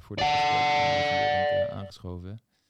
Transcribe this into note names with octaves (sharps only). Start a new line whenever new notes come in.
D5 F#5